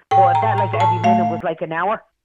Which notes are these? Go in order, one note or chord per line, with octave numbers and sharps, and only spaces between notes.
A2 G5
A#5
A2
A#5
A2
A5
A3 F5